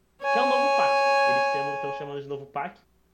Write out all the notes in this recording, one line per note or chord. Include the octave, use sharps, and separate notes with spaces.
C#5 G#5